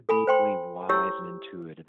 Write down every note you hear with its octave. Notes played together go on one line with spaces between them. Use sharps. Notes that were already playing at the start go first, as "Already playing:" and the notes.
A4 G#5 B5
C5 G5 C6
E4 G4 C#5 E6